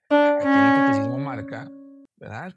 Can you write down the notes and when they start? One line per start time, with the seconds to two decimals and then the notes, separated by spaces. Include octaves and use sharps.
0.11 D4
0.44 C#4